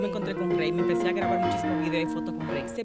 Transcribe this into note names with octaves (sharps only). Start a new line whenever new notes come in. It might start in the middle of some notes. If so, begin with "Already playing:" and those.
Already playing: B4
D#3 F#3
F4
F3 G#3
F#3 A#3 F4
A#3
F3 G#3
F#2 A#2 F5
F2 G#2
F#2 D#4
A#3
F#2
F2 C#5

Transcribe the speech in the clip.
me encontré con Rey, me empecé a grabar muchísimos videos y fotos con Rey. Se